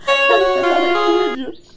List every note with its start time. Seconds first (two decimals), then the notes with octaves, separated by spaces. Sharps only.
0.08 C#5
0.41 F#4
0.63 F4
0.95 G#4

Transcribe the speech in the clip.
unserer Studie.